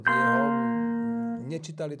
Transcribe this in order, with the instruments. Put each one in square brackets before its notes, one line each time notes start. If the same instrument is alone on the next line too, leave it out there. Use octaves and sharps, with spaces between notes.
[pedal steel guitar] A#3 C6 G6